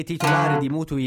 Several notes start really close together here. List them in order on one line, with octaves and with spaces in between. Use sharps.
F4 D3 F#3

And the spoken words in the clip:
i titolari di mutui